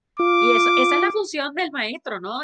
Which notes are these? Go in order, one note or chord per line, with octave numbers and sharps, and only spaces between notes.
F4 D6